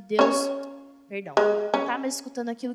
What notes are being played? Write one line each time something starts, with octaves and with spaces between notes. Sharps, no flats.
C#4 C#5
G#3
C#4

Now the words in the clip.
Deus, perdão, não está mais escutando aquilo